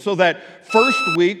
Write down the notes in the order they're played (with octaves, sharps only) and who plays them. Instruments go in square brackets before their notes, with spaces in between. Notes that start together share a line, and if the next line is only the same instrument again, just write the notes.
[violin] E6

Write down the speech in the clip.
so that first week,